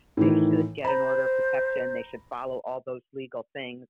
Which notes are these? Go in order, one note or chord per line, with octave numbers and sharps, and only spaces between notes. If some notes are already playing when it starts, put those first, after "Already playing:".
A2 D#3 E3
C5 A#5 B5